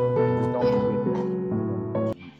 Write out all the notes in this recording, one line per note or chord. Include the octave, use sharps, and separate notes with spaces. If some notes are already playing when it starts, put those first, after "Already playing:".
Already playing: C#2 B2 B4
B2 A4
C#2 B4
F#3
A2
A2 C#5